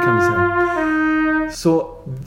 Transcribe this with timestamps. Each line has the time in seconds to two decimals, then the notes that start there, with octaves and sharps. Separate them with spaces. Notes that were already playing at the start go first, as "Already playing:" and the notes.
Already playing: F4
0.76 D#4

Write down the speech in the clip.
Kan vi säga. Så